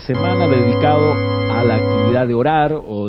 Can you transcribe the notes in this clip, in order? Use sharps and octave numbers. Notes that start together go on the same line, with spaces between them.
G#2 B3 C#4 C6